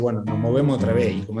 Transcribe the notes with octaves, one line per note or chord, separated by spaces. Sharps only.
D#2 D#3 A#3 E4
F#2 D#3 G#3 B3 D#4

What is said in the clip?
bueno, nos movemos otra vez. Y como